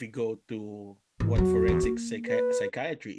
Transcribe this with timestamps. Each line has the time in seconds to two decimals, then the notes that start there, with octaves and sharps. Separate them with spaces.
1.20 G#2 E3
1.36 E2 F#3 F#4
1.68 E2
1.83 A#3
2.27 B4